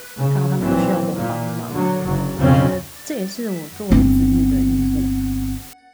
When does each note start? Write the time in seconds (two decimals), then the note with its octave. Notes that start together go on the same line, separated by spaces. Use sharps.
0.18 C#3
0.60 B1 A#2 E3 F#3 C4
1.14 A#2
1.70 D3 F#3
2.04 F#1 F#3
2.37 B1 F2 C#3 C4 C#4
3.90 G1 C4